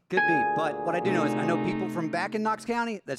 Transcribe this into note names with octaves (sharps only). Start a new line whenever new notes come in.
D2 A#2 G#4 G#5
C3 A3 D#4